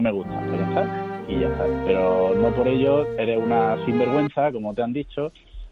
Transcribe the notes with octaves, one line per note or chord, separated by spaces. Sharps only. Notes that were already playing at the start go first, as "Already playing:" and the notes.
G#1 G#2 F3 G3 G4
C#2 C3 G3 A#3 A#4
C2 A#2 G#3
G2 E3 G3 A#3 A#4
G#3 G#4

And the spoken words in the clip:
me gusta, pues ya está, y ya está. Pero no por ello eres una sinvergüenza, como te han dicho,